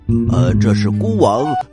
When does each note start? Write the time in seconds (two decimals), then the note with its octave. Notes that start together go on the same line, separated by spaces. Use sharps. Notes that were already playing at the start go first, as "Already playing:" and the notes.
0.09 A#2
0.27 A#2
0.32 B2
0.49 A2
0.54 G#2
1.37 G5
1.44 F#5